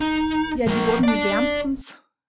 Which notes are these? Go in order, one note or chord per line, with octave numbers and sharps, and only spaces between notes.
D#4
F3 A#4
D5 A5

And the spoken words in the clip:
Ja, die wurden mir wärmstens